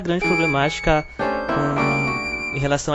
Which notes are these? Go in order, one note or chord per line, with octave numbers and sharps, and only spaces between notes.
E3 G#4 D7
C#7
A3 C#4 D4 G4 C5 G6
E2 A#3 C4 E4 E5 B5
D2 C#3 G3 A#3 D4 F#4 D7
F#4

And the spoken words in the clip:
grande problemática com, em relação